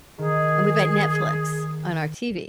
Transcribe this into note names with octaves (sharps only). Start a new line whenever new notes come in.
D#3 G#4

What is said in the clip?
and we've got Netflix on our TV.